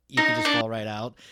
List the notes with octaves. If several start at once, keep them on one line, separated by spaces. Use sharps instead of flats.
D#4
D4